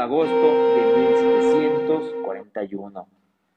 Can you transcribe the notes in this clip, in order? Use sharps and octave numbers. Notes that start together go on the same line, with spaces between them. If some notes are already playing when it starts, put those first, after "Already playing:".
C4 A#4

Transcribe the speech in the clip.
agosto de 1741.